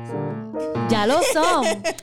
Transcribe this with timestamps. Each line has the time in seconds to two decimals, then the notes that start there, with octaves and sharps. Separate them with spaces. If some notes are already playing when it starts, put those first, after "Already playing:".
Already playing: A#2
0.09 D3 G3 A#3
0.31 A3
0.53 D#4 A#4 D#5
0.75 A#2 A3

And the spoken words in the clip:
Sí. Ya lo son.